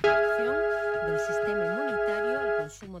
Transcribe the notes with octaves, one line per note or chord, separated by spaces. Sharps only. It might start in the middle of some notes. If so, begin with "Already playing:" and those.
G#4 E5 G#5 F6 G#6